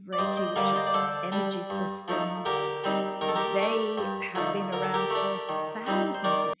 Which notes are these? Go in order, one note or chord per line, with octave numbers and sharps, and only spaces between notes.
D5
G2 C5 D#5
D#5 G5
D3 G3 A#3 D5 F5
C5 D#5
D5
D3 A4 C5
G3 D4
G2
F3 A3 D#4
D3 G4 A#4
G3 C4 D#4
D#3 A#4
A4
G4 A#4
A3 D4
G2
D3 F3 A3 D#4
D3 A#4
A4
G4 A#4
A3 D4
D#3
G3 C4 D#4
C5
D#3 A#4 D5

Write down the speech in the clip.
Reiki, which are energy systems. They have been around for thousands of